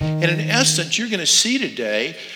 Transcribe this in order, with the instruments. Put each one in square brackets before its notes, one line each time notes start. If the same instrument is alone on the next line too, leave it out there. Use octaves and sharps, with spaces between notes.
[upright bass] D#3